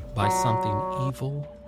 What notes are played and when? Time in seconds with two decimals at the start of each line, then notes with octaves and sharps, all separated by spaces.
0.22 F#3